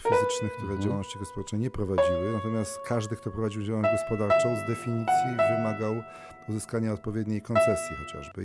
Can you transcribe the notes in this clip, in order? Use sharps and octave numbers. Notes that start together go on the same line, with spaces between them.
A#4
B4
C#5
E5
E5
F#5
E5
E5